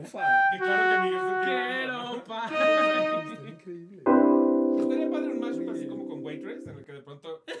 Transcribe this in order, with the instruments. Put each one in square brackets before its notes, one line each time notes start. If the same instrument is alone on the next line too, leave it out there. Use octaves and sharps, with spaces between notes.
[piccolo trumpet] G5
F#4
F#4
[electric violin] D#4 D#5
[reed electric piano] C4 D4 E4 G4 B4 C5